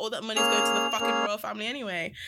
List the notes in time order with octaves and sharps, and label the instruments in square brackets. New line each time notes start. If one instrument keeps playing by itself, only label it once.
[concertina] A#3 C#4 G#4 [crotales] F7
[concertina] A#3 C#4 G#4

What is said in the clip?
All that money's going to the fucking royal family anyway.